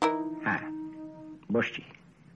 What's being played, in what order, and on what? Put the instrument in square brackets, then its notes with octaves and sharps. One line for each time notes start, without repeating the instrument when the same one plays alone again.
[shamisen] E3 E4 A#4 [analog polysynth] D#4